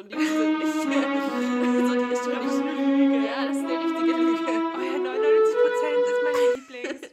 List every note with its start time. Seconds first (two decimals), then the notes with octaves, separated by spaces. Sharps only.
0.13 D#4
0.90 C#4
1.30 B3
2.45 C#4
3.61 E4
4.78 F#4
5.16 A4
5.55 B4
5.94 B4